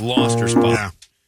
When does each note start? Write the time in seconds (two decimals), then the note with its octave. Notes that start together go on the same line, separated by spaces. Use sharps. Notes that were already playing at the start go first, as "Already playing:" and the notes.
0.17 A#2
0.56 A#2